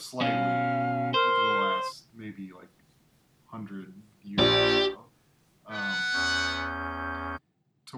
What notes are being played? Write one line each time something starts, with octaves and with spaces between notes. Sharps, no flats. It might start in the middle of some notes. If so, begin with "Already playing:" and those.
B2 C#4 F5
A#4 C5 C6
A#1 G4
B3 F#5
E2 C#4 G6